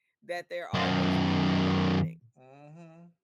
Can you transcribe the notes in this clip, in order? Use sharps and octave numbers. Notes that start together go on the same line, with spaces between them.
F#2 D#3